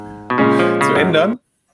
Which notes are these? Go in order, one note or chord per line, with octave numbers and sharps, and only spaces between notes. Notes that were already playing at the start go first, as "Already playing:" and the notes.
Already playing: G#2
B2
A#2 C#3 G#3 C#4
F3
C#3
F#2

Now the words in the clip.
zu ändern.